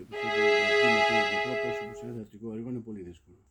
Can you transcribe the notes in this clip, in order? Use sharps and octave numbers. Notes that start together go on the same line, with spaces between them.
G#4 E5